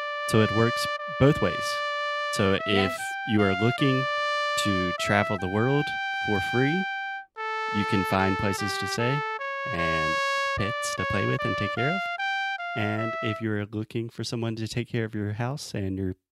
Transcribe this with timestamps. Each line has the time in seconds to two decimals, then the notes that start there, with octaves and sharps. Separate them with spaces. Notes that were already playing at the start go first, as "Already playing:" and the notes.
Already playing: D5
0.99 D5
2.59 E5
2.99 G5
3.38 F5
3.78 D5
4.98 E5
5.39 G5
7.38 A4
8.18 A4
8.58 G4
8.99 A4
9.39 C#5
9.78 C#5
10.59 D5
10.98 C#5
11.39 D5
11.77 F5
12.19 G5
12.58 F5
12.97 E5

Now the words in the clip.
So it works both ways. So if Yes. you are looking to travel the world for free, you can find places to stay and pets to play with and take care of. And if you're looking for someone to take care of your house and your